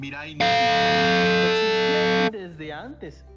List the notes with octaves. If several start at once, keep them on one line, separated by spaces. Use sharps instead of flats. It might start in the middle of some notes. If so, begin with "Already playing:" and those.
A4 F5